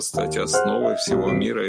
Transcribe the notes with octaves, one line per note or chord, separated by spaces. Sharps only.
D#2 F5
G#4 C5 F#5 C6 F6 F#6
D#5 E5
B1 B2 G3
D#1 G#1 B6 D7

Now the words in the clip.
стать основой всего мира